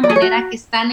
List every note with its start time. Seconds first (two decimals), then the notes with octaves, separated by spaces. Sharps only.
0.04 D5
0.10 G#4
0.16 C#5
0.22 F#4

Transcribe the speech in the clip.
manera que están